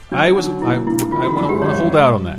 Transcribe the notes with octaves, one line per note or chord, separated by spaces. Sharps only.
F#3 D4
D3 D#4
A#3 E4
G2 E4
D#3 F4
F#4
F#2
G4
G#1 C#5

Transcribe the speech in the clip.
I was. I. I want to. Want to hold out on that.